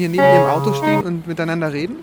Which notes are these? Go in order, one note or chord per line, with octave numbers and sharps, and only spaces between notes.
C#3 C#4
C#3
C#3 D#4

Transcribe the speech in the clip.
hier neben ihrem Auto stehen und miteinander reden?